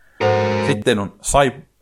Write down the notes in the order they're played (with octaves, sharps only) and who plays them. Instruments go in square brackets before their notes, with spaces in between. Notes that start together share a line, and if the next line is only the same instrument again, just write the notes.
[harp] G#2 [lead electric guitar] F#4 A#4 [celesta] A4 C5 F#5